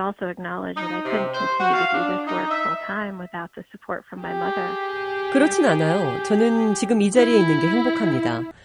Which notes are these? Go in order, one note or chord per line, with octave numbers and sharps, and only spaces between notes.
D#4
C3
C5
F#4
F5
D4
D#4
E5
G4 G#4
E4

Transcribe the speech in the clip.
also acknowledge that I couldn't continue to do this work full time without the support from my mother. 그렇진 않아요. 저는 지금 이 자리에 있는 게 행복합니다.